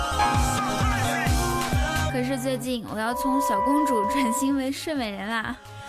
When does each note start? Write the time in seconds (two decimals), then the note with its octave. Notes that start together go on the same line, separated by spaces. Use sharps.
0.19 A#2 C#3 B3 G5 G#5
3.06 C5 D5 B5